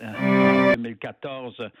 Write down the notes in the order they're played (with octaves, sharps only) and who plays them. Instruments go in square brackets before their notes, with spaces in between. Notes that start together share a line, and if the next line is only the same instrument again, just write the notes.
[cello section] C3 G3 D5